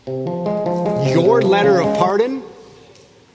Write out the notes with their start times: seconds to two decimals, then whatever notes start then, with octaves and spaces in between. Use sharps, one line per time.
0.07 C3
0.27 F3
0.46 G#3
0.66 F3
0.86 G#3
1.05 C3
1.25 C3
1.45 F3
1.64 C#3
1.84 G#3